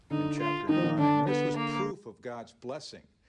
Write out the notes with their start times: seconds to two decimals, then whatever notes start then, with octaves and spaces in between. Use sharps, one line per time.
0.11 D3 D#4
0.40 F4
0.69 D#3 D#4
0.77 F3
0.84 D#3
0.98 D3 D4
1.28 B3
1.56 A#3